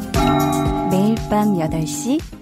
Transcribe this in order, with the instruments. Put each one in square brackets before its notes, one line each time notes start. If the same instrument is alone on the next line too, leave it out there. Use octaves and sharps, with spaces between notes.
[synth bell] D3 B3 D4 G#5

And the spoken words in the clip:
매일 밤 8시